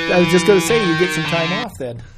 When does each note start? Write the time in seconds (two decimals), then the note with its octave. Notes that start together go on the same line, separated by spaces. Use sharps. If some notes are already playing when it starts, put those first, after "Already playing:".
Already playing: E3
0.69 D#3
1.26 D3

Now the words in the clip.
I was just going to say you get some time off then.